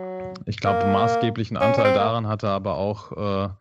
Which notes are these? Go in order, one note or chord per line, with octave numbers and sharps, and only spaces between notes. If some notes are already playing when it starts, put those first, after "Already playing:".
Already playing: F#3
A#3
C#4
C#4
C4
A#3